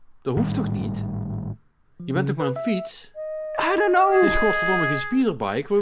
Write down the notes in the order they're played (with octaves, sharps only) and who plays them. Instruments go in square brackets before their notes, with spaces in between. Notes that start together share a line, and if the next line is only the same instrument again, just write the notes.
[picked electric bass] G#1 A2 D#3 G3
[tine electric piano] F3
C#3
B4
E5
[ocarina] D#5
[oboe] G#4